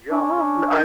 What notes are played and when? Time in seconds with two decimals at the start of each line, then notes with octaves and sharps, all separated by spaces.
0.11 C#4 D4
0.22 D4
0.32 F4
0.43 D4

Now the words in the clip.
Joffe. I